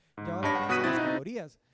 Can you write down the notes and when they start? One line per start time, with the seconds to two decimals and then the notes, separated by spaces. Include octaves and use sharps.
0.17 G#2
0.43 G2 C#5 A5 B5 A#6
0.55 F#5
0.69 B2 F#4 D#6 F#6 B6 D#7
0.84 C4 E4 A6
0.97 D#4